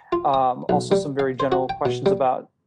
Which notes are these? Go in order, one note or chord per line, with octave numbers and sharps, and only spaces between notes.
F4
D#6
B1
G3
F5
C5
F#4
G5
B2
G3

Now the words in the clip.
Um, also, some very general questions about